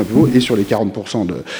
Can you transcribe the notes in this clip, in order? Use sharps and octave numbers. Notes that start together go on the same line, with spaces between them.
A3
C3
B3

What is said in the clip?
les plus pauvres, et sur les 40% de,